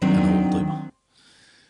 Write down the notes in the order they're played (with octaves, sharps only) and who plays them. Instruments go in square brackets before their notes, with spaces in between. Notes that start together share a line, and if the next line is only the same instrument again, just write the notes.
[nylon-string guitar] D#3 F#3 C4 D4